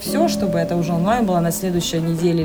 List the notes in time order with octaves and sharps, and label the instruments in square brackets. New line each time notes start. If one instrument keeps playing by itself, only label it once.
[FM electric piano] E3 G#3 C#4 F#4 C#5 D5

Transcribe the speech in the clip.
все, чтобы это уже онлайн было на следующей неделе,